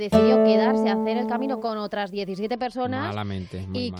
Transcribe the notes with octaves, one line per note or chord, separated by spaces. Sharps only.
A3 D5 E5